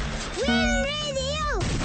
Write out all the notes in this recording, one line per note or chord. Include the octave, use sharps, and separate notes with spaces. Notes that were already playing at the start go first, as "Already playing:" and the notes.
A#3 F#5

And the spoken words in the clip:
Win Radio!